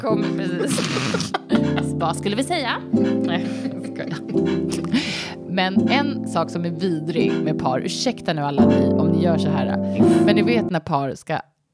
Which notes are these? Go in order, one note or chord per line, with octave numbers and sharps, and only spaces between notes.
E3 G3 C4
F2 D3 A3 D4 F4
A2 G3 C4
F2 E3 G3
A2 F3 C4
E3 G3 B3
G2 F3 A3 C4
A2 E3 B3 F4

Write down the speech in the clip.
Kom, precis. Vad skulle vi säga? Nej, jag. Men en sak som är vidrig med par, ursäkta nu alla ni om ni gör så här, men ni vet när par ska